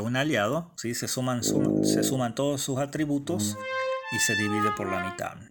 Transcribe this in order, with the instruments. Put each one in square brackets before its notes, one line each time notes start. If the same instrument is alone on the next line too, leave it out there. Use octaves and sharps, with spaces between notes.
[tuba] G#1
[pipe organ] G#2
C5
A5
G#4
F4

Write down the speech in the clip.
un aliado? ¿sí? Se, suman, se suman todos sus atributos y se divide por la mitad.